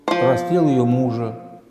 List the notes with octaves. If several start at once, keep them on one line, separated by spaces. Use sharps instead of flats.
F3 C5